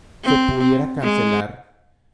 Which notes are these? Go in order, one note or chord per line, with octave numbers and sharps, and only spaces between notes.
C4
G#3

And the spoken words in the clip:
se pudiera cancelar